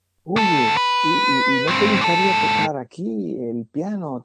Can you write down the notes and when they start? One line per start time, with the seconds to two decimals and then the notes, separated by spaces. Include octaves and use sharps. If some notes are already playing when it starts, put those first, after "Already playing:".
0.36 D2 A4
0.77 B4
1.67 G2 C4
2.01 G#2 A4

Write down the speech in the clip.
Oye, ¿y, y, y no te gustaría tocar aquí el piano?